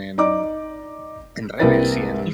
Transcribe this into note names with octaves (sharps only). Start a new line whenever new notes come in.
D#4 D5 D6
C2 A#3 C4 E4 B4 A6